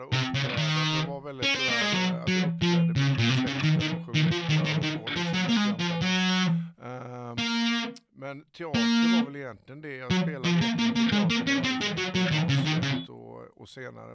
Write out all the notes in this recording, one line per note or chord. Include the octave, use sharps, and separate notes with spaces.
C3
C#3
D#3
C#4
C4
A#3
G#3
F#3
F#3
F3
C#3
A#2
C3
C#3
D#3
D#3
D#3
F3
D#3
D#3
D#3
F3
F#3
A#3
G#3
F3
F#3
A#3
A#3
F#3
F3
A#3
A#3
A#3
G#3
A#3
C#4
C4
G#3
F#3
F#3
D#3
C#3
D#3
C#3